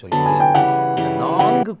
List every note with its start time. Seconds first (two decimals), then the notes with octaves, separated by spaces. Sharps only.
0.12 D3 F#3 B3 A5
0.26 G#5
0.40 G5
0.55 C#3 E3 G3 F#5
0.97 C#3 E3 G3
1.39 C#3 E3 G3 F#5